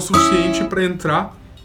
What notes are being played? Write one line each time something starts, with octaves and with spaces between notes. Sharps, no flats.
C#4 E4 D#6 E6